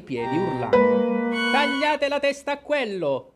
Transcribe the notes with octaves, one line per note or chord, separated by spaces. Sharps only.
B2 G4 A#5
G#3 A#3 B4
C#6 F#6